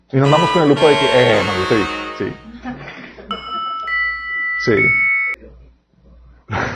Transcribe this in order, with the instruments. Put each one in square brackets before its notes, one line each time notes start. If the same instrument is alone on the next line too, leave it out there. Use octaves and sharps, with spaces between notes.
[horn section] A2 D3 B5
A3 A#4 C5 C#5
G#2 D#3 F#3 D#4 F#4
[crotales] E6
B6
C#7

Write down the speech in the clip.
Y nos andamos con el lupa de que, eh, hermano, ya te vi. Sí. Sí.